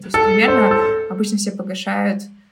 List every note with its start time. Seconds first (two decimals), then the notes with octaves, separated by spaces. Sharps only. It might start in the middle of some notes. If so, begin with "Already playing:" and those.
0.14 A4
0.48 C5
0.71 A4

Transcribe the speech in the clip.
То есть примерно обычно все погашают